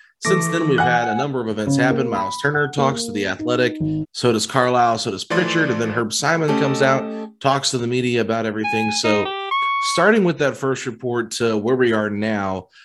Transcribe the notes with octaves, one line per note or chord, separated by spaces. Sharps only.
E3 A3 D6 A#6
F#5 G#5 F#6
C#3
A#3
B5
F#5
A#3
A#3
D#4
G#1
E3 F3 A3 D5 C6 A6
A3 C#4 G4 A4 D#5
G#5
D#4
G4
C#6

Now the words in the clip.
since then, we've had a number of events happen. Miles Turner talks to the Athletic, so does Carlisle, so does Pritchard, and then Herb Simon comes out, talks to the media about everything. So, starting with that first report to where we are now,